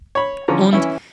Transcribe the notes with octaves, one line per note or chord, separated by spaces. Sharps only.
C#5 B5
D3 F3 C#4 A#5
E3 C#4 E4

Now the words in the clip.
Und